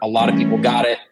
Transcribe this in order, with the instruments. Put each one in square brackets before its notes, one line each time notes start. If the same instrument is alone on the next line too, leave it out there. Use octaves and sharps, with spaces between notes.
[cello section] D#3 E3 G3 A3 C#4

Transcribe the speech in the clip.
A lot of people got it.